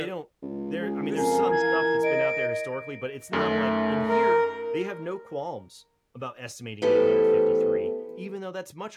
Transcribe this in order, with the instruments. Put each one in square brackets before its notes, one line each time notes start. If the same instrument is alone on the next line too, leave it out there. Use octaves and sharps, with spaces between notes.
[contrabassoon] C#2
[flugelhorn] G#4
[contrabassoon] F2 [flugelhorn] A#4 [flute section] F5 G#5
[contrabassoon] E3 [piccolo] G#6
[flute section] D#5 [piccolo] D7
[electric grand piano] F#2 D#3 [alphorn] A3
[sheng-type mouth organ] A#4
[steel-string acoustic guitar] E3 A3 B3 G4 A4 C5